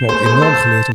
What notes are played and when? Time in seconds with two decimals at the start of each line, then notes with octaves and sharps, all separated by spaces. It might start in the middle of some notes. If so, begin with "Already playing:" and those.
Already playing: G6 C7 E7 G7
0.09 C5
0.26 C5
0.42 C5 A5 E6 A6 E7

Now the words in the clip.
me ook enorm geleerd om